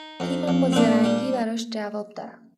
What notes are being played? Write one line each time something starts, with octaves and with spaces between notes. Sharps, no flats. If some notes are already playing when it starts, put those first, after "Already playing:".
Already playing: D#4
F2
F2
C4
A#2 D4
G3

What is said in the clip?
ولی من با زرنگی براش جواب دارم.